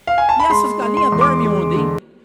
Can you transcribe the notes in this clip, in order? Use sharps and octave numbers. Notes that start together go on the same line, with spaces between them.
F5
G#5
A5
B5
G#3 C6
G#3
C6
E2
D6
G#3
D3